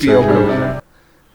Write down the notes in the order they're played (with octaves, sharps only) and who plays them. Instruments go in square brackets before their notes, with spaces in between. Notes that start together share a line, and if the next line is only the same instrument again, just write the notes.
[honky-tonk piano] C3 [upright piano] G#4
[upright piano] G#4
[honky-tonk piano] G3 D4
[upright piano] C5
[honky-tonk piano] C3 [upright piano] D5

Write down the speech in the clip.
Surgery. No PPO covers that.